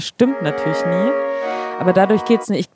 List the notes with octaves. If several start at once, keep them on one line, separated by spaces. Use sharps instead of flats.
A#3 C#4 G#4 A#4
F#5
F5
D#5
A#4 C#5
A#3 D#4 F#4 D#5 F#5
A#4
B4